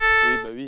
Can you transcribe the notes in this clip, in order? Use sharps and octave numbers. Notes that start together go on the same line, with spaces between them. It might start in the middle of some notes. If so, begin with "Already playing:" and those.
Already playing: A4